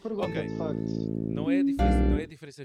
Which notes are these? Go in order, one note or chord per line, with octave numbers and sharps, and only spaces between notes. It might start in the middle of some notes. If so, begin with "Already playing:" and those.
A1 A4
C#4
D#1 B1 G3 D4 F5